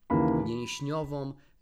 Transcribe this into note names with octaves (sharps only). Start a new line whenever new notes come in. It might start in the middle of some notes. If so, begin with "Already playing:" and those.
D#2 C#3 E3 A#3 B5